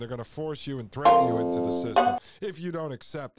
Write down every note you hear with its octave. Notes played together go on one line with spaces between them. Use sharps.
F2 F4 A#4
B3 F#5